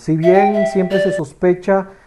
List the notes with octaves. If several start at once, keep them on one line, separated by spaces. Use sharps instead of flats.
E5
G5
E5
D5